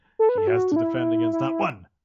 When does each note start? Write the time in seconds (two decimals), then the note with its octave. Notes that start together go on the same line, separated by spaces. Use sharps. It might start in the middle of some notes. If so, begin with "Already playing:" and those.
0.19 A4
0.29 B4
0.38 A4
0.48 F#4
0.72 D4
0.76 E4
1.33 E4